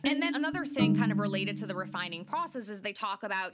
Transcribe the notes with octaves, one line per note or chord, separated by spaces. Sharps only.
C#4 D4
D3 G3 G#3 D#4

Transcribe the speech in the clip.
And then another thing kind of related to the refining process is they talk about